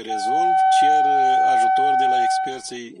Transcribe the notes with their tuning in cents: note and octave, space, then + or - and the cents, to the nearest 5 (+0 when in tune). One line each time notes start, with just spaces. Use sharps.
F#5 +45